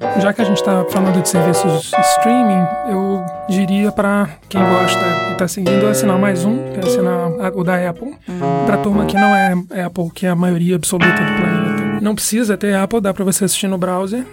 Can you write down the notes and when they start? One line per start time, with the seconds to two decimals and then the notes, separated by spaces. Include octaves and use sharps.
0.01 G#2 D3 B3 G5
0.39 D#4 F#4 B4 C#5
0.91 F#2 F3 G#3 C#4 C5
1.06 F#3 G#3 A3 F#4 A#4
1.34 F4 G4 A#4 B4 C#5 D5
1.54 F#4 G4 B4 E5 F5
1.93 D5 F#5 C#6
4.56 A#2 F#3 E5
5.66 C3 D4 E5
6.82 B3 D6
8.41 C#3
8.90 D#2
9.16 G5
11.01 A2 D3 G#3 F#4 E5 A5